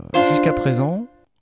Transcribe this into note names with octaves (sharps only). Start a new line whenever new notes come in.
D4 F4 C5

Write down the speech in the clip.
Jusqu'à présent,